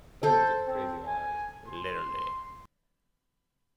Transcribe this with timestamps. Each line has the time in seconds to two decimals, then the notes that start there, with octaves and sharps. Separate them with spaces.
0.23 A4 C5
0.67 C4
1.07 G#5
1.68 C6